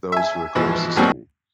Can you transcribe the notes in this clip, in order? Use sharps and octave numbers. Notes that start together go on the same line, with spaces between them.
E5 G#5
G#2 B2 E3 F3
D#2 A#2 D#3 F#3 G3 C4